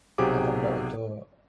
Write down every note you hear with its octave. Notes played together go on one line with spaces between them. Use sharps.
B1 C3 F#3 G4 G#4 D6